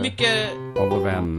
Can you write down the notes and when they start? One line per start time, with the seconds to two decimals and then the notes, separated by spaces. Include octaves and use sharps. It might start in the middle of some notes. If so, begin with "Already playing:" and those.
0.19 C3
0.44 C3
0.76 B4
0.91 G4
1.11 G#2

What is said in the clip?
mycket, Av vår vän...